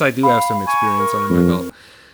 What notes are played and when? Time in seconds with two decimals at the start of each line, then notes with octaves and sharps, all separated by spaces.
0.23 F5 B5
0.67 G#5 C#6
0.99 A#4
1.30 F2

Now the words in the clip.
I do have some experience under my belt.